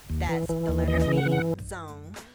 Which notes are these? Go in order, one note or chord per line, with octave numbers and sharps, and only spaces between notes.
D#2
E3
E3
D#2
E3 D#5
D#5
C#3
F#5
E3
F#5